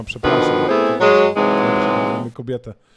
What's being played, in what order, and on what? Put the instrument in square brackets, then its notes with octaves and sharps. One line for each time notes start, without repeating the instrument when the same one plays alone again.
[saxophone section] B2 D3 D#3 F3 F#4 B4
A3 B3 C4 E4 G#4
F#3 G#3 C#5
G#2 C3 E3 F#3 G#3